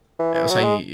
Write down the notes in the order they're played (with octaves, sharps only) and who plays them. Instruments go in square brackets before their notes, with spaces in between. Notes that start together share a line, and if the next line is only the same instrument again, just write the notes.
[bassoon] E3
E3
F#3
G#3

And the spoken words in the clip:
O sea, y,